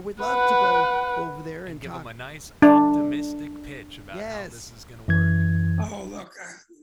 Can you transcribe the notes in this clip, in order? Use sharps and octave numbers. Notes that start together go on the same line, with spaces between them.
B4 F#5
D4
F#2 E3 G#6